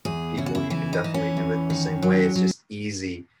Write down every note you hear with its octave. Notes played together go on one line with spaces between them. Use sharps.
E2 G#4
C#3 E4
F#4
E4
E3 E4
D#4
E3
C#4
E2
D#3
F#3
F#3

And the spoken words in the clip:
people, you can definitely do it the same way. It's just easy.